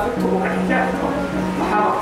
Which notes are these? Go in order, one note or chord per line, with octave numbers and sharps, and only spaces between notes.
F#3 D#4
G#4
F#3
D#4
A#3 C#4
C#4
F#3 D#4
F#4
G#3 D#4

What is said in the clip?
في التبوك حكايته محابك